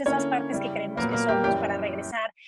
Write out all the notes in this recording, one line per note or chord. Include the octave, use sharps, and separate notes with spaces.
D3 A#3 C#4 E4 C#5
C#3 G3 C#4 E4
A#2 F#3 A#3 B3 A#4
A#3 A#4
G4
F#2 E3 G3 G4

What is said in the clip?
esas partes que creemos que somos para regresar